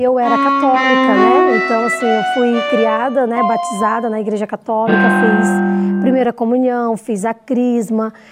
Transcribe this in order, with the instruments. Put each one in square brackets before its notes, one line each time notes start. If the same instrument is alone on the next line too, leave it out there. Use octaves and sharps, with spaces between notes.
[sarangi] C#4
C4
F#4
E5
F#5
D5
[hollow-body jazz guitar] F5 [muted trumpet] C6
[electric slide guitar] G3 F4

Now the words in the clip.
Eu era católica, né, então assim, eu fui criada, né, batizada na Igreja Católica, fiz primeira comunhão, fiz a crisma.